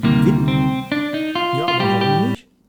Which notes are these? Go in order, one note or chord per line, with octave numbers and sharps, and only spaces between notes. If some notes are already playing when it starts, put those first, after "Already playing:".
D2 C3 D#3 G3 A#3
C4
D4
D#4
F4
F4
A2 G3 G4
G4